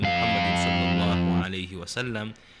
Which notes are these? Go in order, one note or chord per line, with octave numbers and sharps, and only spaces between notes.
F2 F5